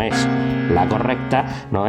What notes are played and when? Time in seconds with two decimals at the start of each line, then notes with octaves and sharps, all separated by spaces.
0.10 C3 A#3 F5 F#5 G#6